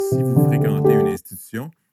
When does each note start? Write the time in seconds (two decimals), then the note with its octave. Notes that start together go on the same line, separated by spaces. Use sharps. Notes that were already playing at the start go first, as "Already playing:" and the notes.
Already playing: G4
0.11 C3
0.36 D3
0.60 A3
0.84 A3 G4